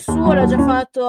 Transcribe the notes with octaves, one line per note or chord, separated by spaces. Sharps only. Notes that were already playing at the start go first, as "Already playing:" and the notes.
D#2
F#3
D#2
C#4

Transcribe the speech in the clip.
suo l'ha già fatto